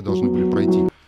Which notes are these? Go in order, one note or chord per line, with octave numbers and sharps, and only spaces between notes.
F#3
B3
F#3
E4
F#3